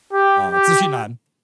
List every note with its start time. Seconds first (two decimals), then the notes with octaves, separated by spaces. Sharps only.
0.13 G4
0.52 G4